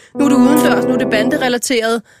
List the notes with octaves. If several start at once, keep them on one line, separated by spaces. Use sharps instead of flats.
E2 C3 E3 B3
C4